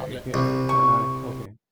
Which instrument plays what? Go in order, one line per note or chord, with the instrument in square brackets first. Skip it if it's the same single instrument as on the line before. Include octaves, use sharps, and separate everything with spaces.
[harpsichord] C2
[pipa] C#6